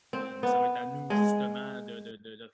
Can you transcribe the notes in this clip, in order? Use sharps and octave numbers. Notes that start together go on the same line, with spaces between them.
C4
B3
G#3